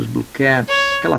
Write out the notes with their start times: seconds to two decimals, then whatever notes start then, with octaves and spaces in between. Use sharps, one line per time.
0.68 C#5